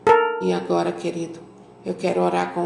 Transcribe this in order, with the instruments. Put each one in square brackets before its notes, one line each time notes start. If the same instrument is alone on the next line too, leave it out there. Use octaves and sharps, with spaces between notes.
[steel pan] A4 A#4